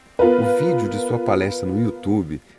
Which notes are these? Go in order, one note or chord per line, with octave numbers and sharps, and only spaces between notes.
B3 F4 A#4 B4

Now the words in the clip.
O vídeo de sua palestra no YouTube